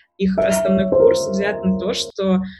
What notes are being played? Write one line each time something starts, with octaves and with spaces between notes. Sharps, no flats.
E5
C#5
C5
A#4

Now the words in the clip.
их основной курс взят на то, что